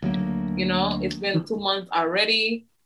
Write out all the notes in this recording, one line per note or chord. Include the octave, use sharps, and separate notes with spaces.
D2 F#3 A#3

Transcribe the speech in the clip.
You know, it's been two months already.